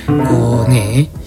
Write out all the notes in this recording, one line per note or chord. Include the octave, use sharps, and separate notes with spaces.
D3
C3
F3
G#3
F#2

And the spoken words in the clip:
こうね、